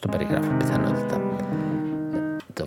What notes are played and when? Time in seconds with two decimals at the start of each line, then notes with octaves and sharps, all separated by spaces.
0.08 G#3
0.30 D#3
0.50 C3
0.70 G#3
0.91 B3
1.11 G3
1.32 G3
1.52 D#3
1.71 D#3
1.92 D#4
2.13 D#4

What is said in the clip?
το περιγράφω, πιθανότητα. Το